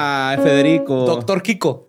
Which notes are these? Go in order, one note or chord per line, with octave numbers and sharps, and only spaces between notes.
C#4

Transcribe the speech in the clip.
Ah, Federico. Doctor Kiko.